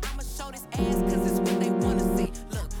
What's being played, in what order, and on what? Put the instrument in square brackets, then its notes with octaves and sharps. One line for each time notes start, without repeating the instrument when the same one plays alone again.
[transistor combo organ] F#3 G3 A#3 F4